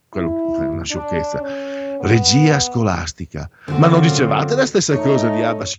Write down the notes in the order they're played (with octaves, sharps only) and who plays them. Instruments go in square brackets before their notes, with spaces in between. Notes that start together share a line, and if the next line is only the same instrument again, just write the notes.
[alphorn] E4
D4
C#4
B3
[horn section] F#2 C4 F4 [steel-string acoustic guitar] D3 F#4
[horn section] A3 D#4 [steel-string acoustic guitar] C#5